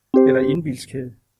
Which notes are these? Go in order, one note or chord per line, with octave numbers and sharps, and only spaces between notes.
C4 G4 C5